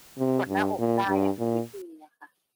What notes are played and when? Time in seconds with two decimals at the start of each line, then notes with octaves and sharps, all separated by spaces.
0.18 C3
0.48 G2
0.79 A#2
1.09 G2
1.39 A#2